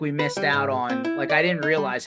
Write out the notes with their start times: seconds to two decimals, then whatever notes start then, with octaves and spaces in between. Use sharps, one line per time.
0.19 B4
0.37 G3
0.53 G#2
0.90 C4
1.05 E4
1.30 D5
1.63 D#4
1.77 G3